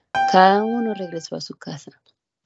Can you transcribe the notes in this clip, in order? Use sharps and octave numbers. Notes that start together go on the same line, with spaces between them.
G5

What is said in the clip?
cada uno regresó a su casa.